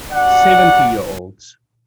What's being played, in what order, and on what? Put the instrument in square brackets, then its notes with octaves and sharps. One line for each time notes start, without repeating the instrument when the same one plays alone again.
[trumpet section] G3 D4 F#4 D5 F#5